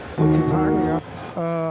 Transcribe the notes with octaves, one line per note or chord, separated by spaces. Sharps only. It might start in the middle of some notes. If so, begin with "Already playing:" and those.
D#2 D#3 A#3 F#4
F#4
D#2 D#3 A#3 F#4